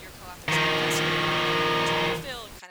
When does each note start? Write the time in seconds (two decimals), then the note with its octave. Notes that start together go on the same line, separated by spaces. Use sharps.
0.48 D#3 F3